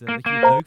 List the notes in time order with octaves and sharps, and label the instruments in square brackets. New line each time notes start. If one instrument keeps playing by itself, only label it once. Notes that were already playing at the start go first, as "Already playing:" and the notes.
[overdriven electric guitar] A#3
A#3
[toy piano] C5 F5 A#5